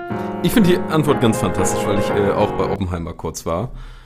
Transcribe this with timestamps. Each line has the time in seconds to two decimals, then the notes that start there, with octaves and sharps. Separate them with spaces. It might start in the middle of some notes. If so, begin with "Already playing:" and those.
Already playing: F4
0.10 G#2 F#3
0.58 G#2 F#3
1.08 C2 A#2 G#3 G#4
1.34 C5
1.58 C2 A#2 G#3 A#4
1.71 C5
1.84 C#5
1.96 C5
2.08 D#2 C#3 F#3 A#4
2.24 G#4
2.41 F#4
2.60 C#3 F#3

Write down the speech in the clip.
Ich finde die Antwort ganz fantastisch, weil ich äh, auch bei Oppenheimer kurz war.